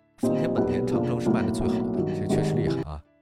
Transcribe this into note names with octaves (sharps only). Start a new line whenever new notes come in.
A#2 G3 C4 D#4
B1 A#2 G3 B3
F2 C#3 F3 A#3 D4
B1 A2 F#3 A#3
B1 A2 F#3 A#3
G2 D#3 F#3
G#1 G#2 D#3 G3
C3 E3